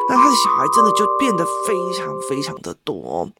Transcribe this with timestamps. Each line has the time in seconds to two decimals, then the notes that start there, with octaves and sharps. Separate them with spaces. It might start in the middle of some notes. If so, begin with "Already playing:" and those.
Already playing: F4 G#4 B4 B5 C#6
0.15 C6 D6
0.44 C#6 D#6
0.74 G4 A#4 D5 C6 D6
1.61 G4 C5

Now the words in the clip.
那他的小孩真的就变得非常非常的多。